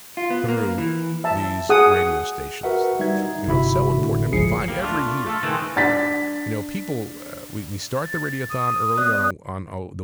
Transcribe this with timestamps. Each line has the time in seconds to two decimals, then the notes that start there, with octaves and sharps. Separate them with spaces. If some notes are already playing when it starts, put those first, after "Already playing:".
0.17 F4
0.30 B3
0.49 A#3
0.78 E3
1.24 E5 A5
1.69 G#4 F#5 D#6
2.63 F#4 A#4 B4 E5 F#5
2.99 G3 D#4 E5 G#6
3.22 D#4
3.47 G1 C3 E4 F#4 E5 B5
3.97 A2 D3
4.32 G1 C#2 F3 G#4 C7 C#7
4.68 G3 A#3
4.81 A3 D4 F4
5.26 A3 F4 A4
5.43 D#3 E3 G#3 A3 C4 D#4
5.76 D4 A6 B6
8.05 A6
8.50 D#6
8.98 B3 D5 F#6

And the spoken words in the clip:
through these radio stations. You know, it's so important. And we find every year, you know, people, uh, we, we start the radiothon early on, a, on a, the